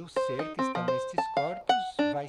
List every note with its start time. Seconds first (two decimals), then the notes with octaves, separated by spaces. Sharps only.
0.16 C5
0.39 D#4
0.59 C4
0.75 F3
0.88 C5
1.18 A5
1.37 F5
1.69 F#5
1.99 D4